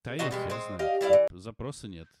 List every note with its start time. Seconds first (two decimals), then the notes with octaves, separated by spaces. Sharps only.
0.19 C3 C4 F#4 D#5
0.31 B2 G3 G#3
0.50 G#3 C4
0.79 G4 D#5 F5
1.01 G3 E4 D5 F5
1.13 E3